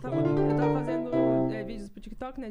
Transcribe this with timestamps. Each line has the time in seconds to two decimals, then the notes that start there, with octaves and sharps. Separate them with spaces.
0.12 D3 E4
0.25 F4
0.37 G4
0.50 A4
0.62 A#4
0.87 E4
1.12 C3 E4